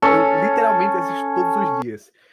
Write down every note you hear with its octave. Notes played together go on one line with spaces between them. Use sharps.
C#4 A4